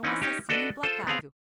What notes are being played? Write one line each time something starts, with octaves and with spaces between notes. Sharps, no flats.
E3 C4 C#4 D#4
C#4 D#4 G4
D4 F#4 A4 B4 D5 D#5
F4 A4 C5
B3 C4 G#4 F5